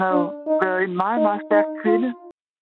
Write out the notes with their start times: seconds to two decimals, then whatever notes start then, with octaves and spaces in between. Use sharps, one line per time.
0.12 D4
0.47 D#4
1.17 D#4
1.51 D#4
1.86 F4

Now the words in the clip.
har jo været en meget, meget stærk kvinde,